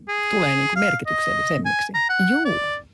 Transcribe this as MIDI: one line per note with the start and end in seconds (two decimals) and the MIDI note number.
0.08 0.76 68
0.76 0.96 77
1.06 1.57 75
1.65 1.85 80
1.94 2.05 82
2.09 2.40 78
2.45 2.76 74